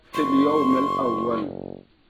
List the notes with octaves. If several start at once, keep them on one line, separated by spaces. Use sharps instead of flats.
F#1 C6 C#6